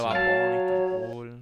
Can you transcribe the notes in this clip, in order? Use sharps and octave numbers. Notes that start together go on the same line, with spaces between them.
F#3 C#5 F5 A5